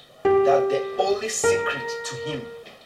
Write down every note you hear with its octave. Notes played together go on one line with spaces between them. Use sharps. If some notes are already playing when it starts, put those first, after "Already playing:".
G4
A#4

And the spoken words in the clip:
that the only secret to Him,